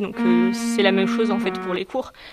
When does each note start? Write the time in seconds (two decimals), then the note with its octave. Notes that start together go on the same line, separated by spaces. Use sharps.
0.15 A#3
0.57 A#3
1.43 F#3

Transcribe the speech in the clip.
Donc euh, c'est la même chose en fait pour les cours.